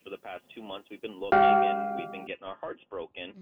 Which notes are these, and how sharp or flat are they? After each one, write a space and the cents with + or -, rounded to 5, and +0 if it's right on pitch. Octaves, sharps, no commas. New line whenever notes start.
G#3 -30 G4 -35 F5 +0